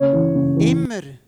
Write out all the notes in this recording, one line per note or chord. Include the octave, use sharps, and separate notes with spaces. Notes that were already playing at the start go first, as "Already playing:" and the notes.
Already playing: C#3 C#5
E3
C#3
E3